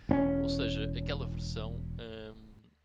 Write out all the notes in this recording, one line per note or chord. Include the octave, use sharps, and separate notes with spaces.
E1 C4 C#4